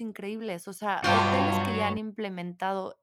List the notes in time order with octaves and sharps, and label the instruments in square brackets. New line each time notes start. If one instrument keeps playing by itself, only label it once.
[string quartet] G2 [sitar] B2 F4 [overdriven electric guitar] F#4 C#5 [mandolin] C5 G5 D6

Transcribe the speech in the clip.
increíbles, o sea, hoteles que ya han implementado